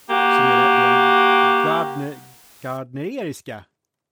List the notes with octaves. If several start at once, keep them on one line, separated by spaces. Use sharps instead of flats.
A#3 F#4 G4